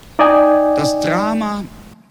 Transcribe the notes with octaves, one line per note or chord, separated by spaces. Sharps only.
D#4 D5 D#5 G5 G#5